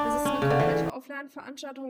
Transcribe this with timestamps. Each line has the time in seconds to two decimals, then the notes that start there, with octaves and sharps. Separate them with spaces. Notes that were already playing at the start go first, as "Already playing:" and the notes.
Already playing: D4
0.25 C#4
0.42 C#3
0.50 D3
0.60 E3